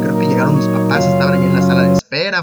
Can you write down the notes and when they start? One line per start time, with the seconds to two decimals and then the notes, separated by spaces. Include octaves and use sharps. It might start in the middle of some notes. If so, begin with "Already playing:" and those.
Already playing: A#2 F#3 A#3 D#4
0.15 A#4
0.54 C#5
0.94 F#2 C#3 F#3 C#4 F4 F5
1.33 F5